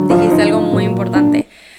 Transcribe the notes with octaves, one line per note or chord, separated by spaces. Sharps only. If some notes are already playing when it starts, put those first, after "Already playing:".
Already playing: D3 F#3
F3 F4
D#4
A#2 F#3
D4